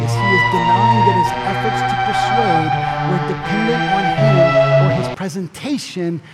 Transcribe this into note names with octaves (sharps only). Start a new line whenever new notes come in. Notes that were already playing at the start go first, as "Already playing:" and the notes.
Already playing: A#2
B5
A#5
B2 G5
D3
E3 G5
C#3 E5
B2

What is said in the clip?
is he is denying that his efforts to persuade were dependent on him or his presentation